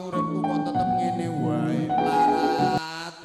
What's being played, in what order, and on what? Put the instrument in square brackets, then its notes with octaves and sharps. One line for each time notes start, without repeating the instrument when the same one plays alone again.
[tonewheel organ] E3 A3 D4 [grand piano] C#6
[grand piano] G5
[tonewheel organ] A#2 F#3 B3 [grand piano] F#5
[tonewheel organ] D3 F3 A#3 D#4
[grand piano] F#5
[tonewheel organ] B3 D4 F4 G#4 B4 [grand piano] G5
[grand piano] G#5
G5
G5
[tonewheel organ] C#3 F#3 A3 D4 F#4 [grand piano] F#5